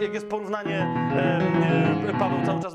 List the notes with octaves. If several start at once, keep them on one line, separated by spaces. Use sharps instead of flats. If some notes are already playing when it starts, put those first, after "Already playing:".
Already playing: G#3
E3
B2
B2
C#3
E3
F#3
E3
C#3
G#2
B2
C#3
E3